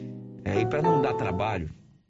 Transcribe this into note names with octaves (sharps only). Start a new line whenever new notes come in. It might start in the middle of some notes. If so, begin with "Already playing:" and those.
Already playing: B2 G3 C4 D#4
F#4 F#5
A4 A5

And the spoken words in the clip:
É, e para não dar trabalho,